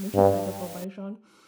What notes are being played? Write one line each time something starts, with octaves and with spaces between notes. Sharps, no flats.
G2